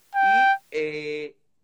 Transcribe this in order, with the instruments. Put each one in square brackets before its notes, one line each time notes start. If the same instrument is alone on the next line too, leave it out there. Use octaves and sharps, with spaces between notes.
[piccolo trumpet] G5